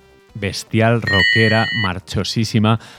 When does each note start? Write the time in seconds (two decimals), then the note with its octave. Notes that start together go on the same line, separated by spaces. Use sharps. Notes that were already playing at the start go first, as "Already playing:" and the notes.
1.07 A#6
1.13 F#7
1.19 B6